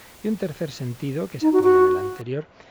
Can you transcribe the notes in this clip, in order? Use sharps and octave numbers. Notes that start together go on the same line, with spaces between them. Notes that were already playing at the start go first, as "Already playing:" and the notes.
D#4
F#4
F#4